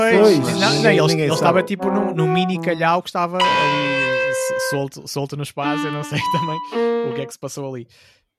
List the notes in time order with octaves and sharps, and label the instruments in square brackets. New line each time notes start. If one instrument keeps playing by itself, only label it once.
[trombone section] G#3 E4 G4
G4
D2 A#2 F3 G#3 B4 C5
F#3 G3 C4
F#4
E3
[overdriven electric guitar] C5 B5
[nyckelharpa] D4
B5
A#3